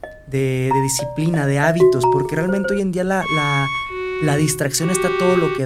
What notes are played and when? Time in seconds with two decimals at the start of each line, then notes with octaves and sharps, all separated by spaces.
0.03 D#5
0.71 A#5
0.99 D5
1.34 D#5
1.63 E5
1.80 F#4
2.04 A#5
2.25 G#4
2.49 C5
2.64 C5
3.24 C#6
3.89 F#4
4.79 F#4 G4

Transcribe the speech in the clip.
de, disciplina, de hábitos, porque realmente hoy en día la, la, la distracción está todo lo que